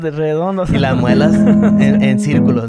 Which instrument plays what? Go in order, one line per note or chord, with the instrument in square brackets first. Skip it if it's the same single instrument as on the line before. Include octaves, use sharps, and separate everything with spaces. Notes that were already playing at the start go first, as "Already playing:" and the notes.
[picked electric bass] A1 F2
[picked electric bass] E2 A2 [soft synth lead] G#3
[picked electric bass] A2 E3 B3